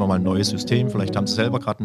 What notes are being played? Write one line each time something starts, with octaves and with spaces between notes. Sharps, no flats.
G#2 B3
C#4
G#2
B3
G#1 F#3
G#3
G#2 F#3
D#3
F#3
B3
G#2
C#4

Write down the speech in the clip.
wir mal ein neues System, vielleicht haben sie selber gerade